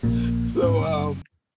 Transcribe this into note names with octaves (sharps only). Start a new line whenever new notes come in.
A#1 A#2
G#2 C4
F#1